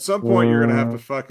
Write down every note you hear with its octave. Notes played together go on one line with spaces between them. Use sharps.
A#2